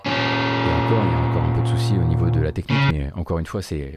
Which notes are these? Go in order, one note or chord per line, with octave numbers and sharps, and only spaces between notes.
A#2 C#4
C#3